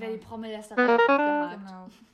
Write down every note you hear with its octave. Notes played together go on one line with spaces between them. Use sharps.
B3
A#3
A#4
C#4
D4